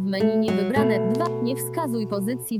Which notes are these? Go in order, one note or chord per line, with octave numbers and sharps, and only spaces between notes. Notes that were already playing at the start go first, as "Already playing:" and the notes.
Already playing: B2
A3
F#3
B2 A3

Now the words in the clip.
w menu niewybrane 2. Nie wskazuj pozycji